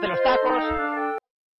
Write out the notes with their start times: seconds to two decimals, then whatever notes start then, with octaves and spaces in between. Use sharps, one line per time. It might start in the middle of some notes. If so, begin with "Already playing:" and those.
Already playing: F4
0.10 C5
0.16 D#5
0.27 A4
0.44 D#4
0.52 G5
0.61 A4 F5
0.77 D4
0.87 A5
0.94 A4 G5